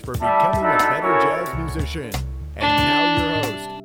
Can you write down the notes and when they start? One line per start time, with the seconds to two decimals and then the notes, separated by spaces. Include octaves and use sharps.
0.21 G3 E5 A5
0.62 D4 D#4 F#4 A4 E5 B5
1.03 C#4 E4 F#4 A4 A#4 C#5
2.61 D4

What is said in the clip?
for becoming a better jazz musician. And now, your host.